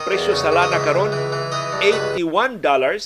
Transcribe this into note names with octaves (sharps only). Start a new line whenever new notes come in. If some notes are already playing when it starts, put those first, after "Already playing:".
Already playing: D#3 D#5
E2
C#3
E3
D#5
C#2 E5
C#2
E3
E3
E3 D#5
G2
C#2 B4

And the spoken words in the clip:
presyo sa lana karon $81